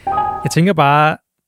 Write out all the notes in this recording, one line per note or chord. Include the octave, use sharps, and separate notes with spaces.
G5
D#6
G#5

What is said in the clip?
Jeg tænker bare,